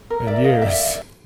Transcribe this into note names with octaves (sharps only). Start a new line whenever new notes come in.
A#4
D5 E5
D#5 F5
D5 E5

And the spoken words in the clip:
and years.